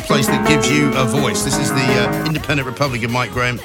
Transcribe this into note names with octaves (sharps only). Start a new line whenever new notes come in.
G#3 A3 G#4
C#2 G#3 G#4
A3 A4
B2
A3
A3
G#3
G#3
G#1
C#3
G#3 G#4
G#1